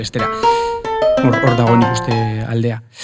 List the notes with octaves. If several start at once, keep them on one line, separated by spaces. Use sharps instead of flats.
A3
A#4
A4
D#5
C4
E4
F4
F#3
F3
G#5